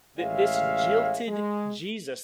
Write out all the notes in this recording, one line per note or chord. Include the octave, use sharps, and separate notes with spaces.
A1 G#3 C#5 E5 F5
G#3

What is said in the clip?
this jilted Jesus,